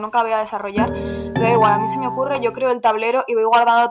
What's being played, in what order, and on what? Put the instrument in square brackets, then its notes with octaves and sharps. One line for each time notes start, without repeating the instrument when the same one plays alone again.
[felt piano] D#1 A#3 G#6
[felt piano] C3 F#3 [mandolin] A5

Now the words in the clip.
nunca la voy a desarrollar, pero da igual, a mí se me ocurre, yo creo el tablero y voy guardando